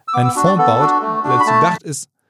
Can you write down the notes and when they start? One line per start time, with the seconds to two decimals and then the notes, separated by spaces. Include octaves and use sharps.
0.08 E6
0.13 B3 D6
0.25 E6
0.36 D4 F#4
0.47 D5
0.58 B3 A4
0.80 D4 F#4
1.02 A3
1.24 D4 F#4
1.40 B5
1.46 A3 A5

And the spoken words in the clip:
einen Fonds baut, der dazu gedacht ist,